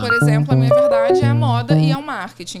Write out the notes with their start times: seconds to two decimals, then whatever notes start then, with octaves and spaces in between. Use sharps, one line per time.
0.10 F6
0.22 D3
0.51 C3
0.71 D5
0.91 C#5
1.10 F#4
1.22 A#2
1.70 D#3